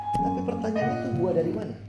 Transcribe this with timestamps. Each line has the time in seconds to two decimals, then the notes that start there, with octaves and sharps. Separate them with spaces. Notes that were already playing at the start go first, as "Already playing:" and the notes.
Already playing: G#5
0.19 F#2
0.50 A#3
0.76 D#5
0.81 A#2 F#5
1.13 A#2
1.44 D#4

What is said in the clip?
Tapi pertanyaannya itu buah dari mana?